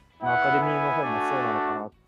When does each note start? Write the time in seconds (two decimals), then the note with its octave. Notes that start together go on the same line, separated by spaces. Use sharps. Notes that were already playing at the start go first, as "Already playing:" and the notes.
0.22 B3 E4 F#5
0.61 G#5
1.01 A3 D4 F#4